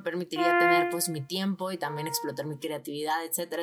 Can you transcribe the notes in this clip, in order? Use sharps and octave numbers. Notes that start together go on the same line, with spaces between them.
F4
A#4